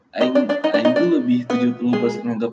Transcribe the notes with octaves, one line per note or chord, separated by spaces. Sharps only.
D#4 D#5
D4 D5
D4 D5
D#4 D#5
D4 D5
D#4 D#5
D4 D5
B3 B4
G#3 G#4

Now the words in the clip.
aing aing tuh lebih 70% nganggap